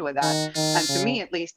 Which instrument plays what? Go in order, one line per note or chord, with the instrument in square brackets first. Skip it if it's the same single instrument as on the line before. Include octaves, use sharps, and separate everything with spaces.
[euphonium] D#3 [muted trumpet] F#4
[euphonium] D#3 [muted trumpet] F4
[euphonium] C#3